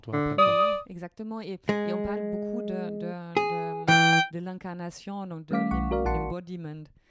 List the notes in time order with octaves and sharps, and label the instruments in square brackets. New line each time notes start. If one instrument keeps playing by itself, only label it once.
[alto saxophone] D3
[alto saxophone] D5 [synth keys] D#6
[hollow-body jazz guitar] G#3
G#4
[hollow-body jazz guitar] E3 [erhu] G5
[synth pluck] G3 A3 C#4 F5 D6 B6
B1 F#5 C#6
F#4 A#4 D5 F5
A#1 F#4 F#5 A5 C6 C#7